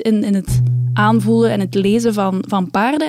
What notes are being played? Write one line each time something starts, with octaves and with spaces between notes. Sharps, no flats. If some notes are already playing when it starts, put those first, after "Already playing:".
B2 A3